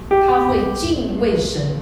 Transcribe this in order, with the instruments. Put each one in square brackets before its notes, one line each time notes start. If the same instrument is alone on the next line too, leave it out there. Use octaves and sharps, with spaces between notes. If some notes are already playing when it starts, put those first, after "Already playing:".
[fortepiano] G4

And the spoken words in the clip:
他会敬畏神。